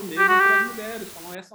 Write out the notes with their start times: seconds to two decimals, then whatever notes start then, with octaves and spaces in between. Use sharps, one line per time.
0.18 G4
0.29 F#4
0.40 G4